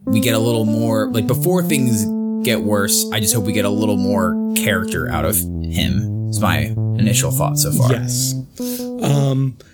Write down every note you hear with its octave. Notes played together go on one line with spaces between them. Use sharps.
C4
C4
D4
D4
C4
B3
D3
F3
A3
B3
A3
B2
A2
F2
E2
F2
G#2
A2
G#2
A2
A2
B2
C3
D3
B2
C3
B3
B3
A3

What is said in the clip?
we get a little more like before things get worse i just hope we get a little more character out of him it's my initial thought so far yes. Um,